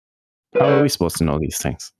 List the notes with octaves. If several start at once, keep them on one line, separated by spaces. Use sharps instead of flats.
A4 B4 D5 F5